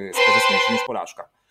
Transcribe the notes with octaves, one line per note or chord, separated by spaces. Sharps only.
B4 C5 G5 A5 C6